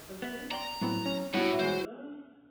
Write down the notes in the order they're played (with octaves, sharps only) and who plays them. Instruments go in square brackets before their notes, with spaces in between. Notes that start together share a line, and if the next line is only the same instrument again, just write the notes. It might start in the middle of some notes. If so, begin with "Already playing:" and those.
[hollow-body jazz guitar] B3 E5
[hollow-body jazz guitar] D5 G5 C6 [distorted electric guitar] A#5
[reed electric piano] A2 C4 [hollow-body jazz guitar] F#3 B3 E4
[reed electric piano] C#4
[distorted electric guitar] A2 [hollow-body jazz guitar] G3 B3 [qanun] E4 F#4 [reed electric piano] C#5 F#5
[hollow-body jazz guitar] B2 E3 G#3 [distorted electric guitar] C5